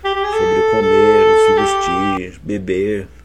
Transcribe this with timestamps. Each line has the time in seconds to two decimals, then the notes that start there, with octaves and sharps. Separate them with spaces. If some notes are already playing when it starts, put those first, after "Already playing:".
0.04 G4
0.15 G4
0.24 G#4
0.33 A4
0.81 A4
1.58 G4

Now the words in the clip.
Sobre o comer, o se vestir, beber.